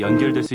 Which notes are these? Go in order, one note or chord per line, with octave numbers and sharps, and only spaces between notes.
D#3 A3 C5